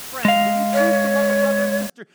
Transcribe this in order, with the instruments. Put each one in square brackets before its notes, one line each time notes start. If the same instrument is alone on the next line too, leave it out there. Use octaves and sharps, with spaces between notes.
[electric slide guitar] G#3 F5
[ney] C#5